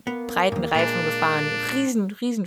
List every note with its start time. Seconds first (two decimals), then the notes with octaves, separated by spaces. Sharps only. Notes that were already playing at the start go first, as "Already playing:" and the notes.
0.07 A#3 B3
0.52 D#2 G#2
0.75 A#2 G#3 D4